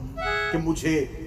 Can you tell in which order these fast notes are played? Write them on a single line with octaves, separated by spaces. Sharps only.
E5 F#5 G#4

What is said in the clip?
کہ مجھے